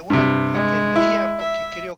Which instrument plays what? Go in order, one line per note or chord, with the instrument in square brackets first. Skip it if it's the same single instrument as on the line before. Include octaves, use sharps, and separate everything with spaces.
[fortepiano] G2 C3
[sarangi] G#3
[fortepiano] E4
[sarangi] E5